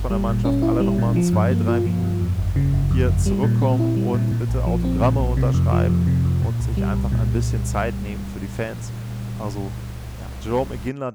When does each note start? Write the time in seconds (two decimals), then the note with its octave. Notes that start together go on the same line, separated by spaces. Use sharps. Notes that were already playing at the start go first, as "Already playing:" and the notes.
Already playing: G1
0.10 G3
0.28 A#2
0.45 C#4
0.62 E4
0.80 G3
0.98 A#2
1.16 F3
1.33 G2
1.51 A#3
1.68 F4
1.86 F3
2.03 G2
2.21 F2
2.38 G1
2.56 C#3
2.73 G1
2.91 F2
3.08 G1
3.26 G3
3.43 A#2
3.62 C4
3.79 E4
3.97 G3
4.14 A#2
4.31 A#2
4.49 A#1
4.67 F3
4.84 C4
5.02 A#2
5.19 A#1
5.37 C3
5.54 F2
5.72 F3
5.89 F2
6.07 C3
6.25 F2
6.42 A#2
6.60 C2
6.77 G3
6.96 C2
7.12 A#2